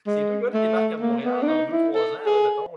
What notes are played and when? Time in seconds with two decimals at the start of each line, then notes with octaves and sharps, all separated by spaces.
0.07 G#3
0.54 A3
1.01 A#3
1.24 B3
1.42 D4
1.48 D#4
1.72 E4
1.95 A4
2.26 G#4